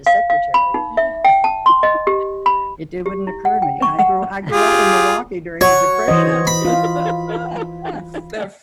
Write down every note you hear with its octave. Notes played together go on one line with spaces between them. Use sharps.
F5
F5
B5
D#4
E5
G5
A5
C6
D#5
G4
B5
G4
E4
F#5
G5
C#6
F#5
F4 G4 G#4
F#4 C#5
E3 C5 D#5
B5
F4